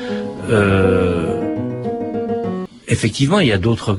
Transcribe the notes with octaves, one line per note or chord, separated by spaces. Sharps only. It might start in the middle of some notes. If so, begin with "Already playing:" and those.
Already playing: B3
G#3
C#3
F#2
E3
E3
B3
F#2
E3
A#3
D#4
B2
D#4
A#3
D#4
A#3
A#3
F#3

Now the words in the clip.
Euh, effectivement, il y